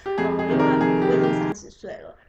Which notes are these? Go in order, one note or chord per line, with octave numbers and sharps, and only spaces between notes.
G4
F2 G#4
G#4
C3 D#3
A#4
F2 G#4
G4
C3 D#3
G4